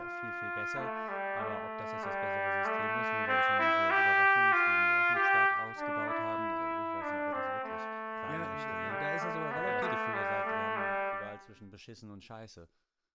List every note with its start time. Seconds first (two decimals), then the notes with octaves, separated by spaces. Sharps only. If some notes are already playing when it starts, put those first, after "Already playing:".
Already playing: F4
0.78 A3
1.09 G3
1.40 A3
2.03 G3
2.65 A3
3.28 C4
3.59 E4
3.91 G4
4.52 F4
5.15 G4
5.78 D4
6.08 E4
7.02 D4
7.33 C4
7.65 A3
8.90 G3
9.21 A3
9.51 B3
9.83 A3
10.14 G3
10.45 A3
10.77 G3